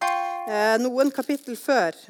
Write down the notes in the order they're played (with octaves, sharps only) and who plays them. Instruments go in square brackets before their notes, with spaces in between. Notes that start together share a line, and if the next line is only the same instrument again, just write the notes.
[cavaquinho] F4 G5 C6 C#6